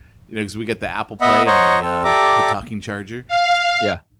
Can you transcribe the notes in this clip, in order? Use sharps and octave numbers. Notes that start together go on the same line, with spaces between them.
B3 D#5 E5 F#5 B5
C5 C#5 D#5 F#5 A#5
C4 A4
G4 A4 D5 E5 A#5 D6
F5